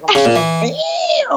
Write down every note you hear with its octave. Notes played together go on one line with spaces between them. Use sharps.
C#3
A#2
E3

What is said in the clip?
Como,